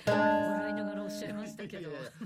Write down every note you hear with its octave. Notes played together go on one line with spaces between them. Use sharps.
G#3 D4